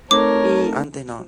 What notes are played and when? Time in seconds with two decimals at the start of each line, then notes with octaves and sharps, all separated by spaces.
0.11 A3 C4 D#4 A4 A#4 C#5 D6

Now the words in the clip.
y Antes no.